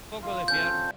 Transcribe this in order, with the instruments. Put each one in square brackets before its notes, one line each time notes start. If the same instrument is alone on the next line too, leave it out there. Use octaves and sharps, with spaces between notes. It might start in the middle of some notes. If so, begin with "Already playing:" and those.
[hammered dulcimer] F4 F5
[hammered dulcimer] C4 C#4 A4 [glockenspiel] G6